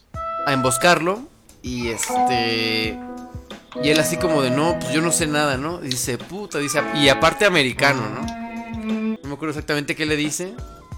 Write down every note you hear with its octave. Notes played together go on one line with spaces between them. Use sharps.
E5
B3
G#2 E3 B3 D#5
A3 C#4 E4 A6
C3
A#3
A3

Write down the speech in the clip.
a emboscarlo. Y este. Y él así como de no, pues yo no sé nada, ¿no? Y dice, puta, dice, y aparte americano, ¿no? No me acuerdo exactamente qué le dice.